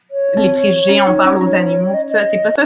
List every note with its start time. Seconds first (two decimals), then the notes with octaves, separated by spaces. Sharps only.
0.11 C#5
0.37 C4
0.89 C#4
1.07 D#4
1.24 C#4
1.41 C#4 C#5
1.94 D#5
2.10 D#5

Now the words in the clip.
les préjugés, on parle aux animaux, ça. C'est pas ça.